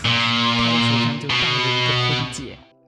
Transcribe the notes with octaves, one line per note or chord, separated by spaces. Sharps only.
A#2
B2